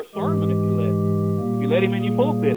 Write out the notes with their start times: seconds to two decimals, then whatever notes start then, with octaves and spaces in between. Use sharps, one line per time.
0.15 G#2 E3 G#3 G4
1.39 A#2 G3 A#3
2.01 G#4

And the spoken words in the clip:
a sermon if you let him. If you let him in your pulpit,